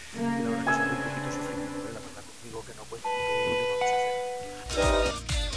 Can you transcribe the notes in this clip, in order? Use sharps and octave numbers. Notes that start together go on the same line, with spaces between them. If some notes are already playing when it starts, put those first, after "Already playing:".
C#3 A#3 C#4
C4 D4 B4 G#5 E6
B4 A5
F#5
C3 G3 D4 D#4 B4 D5 D#5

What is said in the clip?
y la verdad que eso fue un poquito sufrimiento, ¿eh? la verdad conmigo que no cuenten qué le vamos a hacer.